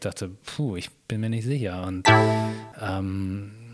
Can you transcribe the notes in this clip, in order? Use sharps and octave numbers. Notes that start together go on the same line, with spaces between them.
A2 E4 G4 A5 B6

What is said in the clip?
dachte, puh, ich bin mir nicht sicher. Und ähm,